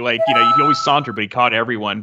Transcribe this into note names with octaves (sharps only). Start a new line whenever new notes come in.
E5
G#5
E6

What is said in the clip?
Like you know, he always sauntered, but he caught everyone.